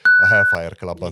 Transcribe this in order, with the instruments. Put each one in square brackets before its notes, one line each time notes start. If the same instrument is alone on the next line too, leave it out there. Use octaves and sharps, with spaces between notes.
[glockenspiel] F#6